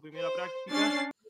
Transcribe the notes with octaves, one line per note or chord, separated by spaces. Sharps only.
C5
C#4 D4 A6 C7